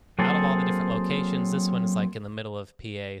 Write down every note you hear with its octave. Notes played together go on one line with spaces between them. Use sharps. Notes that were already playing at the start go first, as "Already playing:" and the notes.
F#3 A#3 C4 G#4 A4 C5